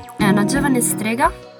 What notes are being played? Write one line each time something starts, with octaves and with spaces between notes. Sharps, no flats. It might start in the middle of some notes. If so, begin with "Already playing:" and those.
D3 F#3 A#3 D#4 F4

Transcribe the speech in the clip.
è una giovane strega,